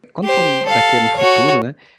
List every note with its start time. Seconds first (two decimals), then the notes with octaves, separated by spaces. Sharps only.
0.24 G4 C5
0.66 A4 F5
1.17 F#4 C#5